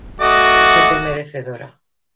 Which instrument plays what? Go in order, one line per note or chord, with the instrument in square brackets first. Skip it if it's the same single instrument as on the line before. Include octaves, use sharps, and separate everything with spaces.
[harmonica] A3 D#5 D6 [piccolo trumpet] F#4